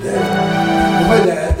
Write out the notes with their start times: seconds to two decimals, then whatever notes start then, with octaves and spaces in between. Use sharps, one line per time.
0.14 A2 E3 G3 F#5
0.50 G5
0.84 F#5